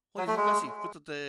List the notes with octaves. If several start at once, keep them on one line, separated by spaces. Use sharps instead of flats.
F#3
A3
G#3